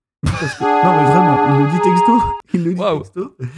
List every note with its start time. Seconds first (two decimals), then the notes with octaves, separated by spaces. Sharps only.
0.60 D4 G#4 F#5
1.80 A#5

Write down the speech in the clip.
Parce que- non, mais vraiment, il le dit texto. Il le dit texto.